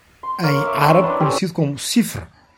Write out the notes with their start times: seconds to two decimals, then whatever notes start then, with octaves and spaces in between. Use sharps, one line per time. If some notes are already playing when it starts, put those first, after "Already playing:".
0.23 C6
0.43 A#4 C#5 F5 D6
0.64 E5 C#6 D6
0.83 C4 D4 C#5 F#5
1.03 D4 E4 B4
1.20 C4 C#4 G4 A4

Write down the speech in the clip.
em árabe conhecido como cifra,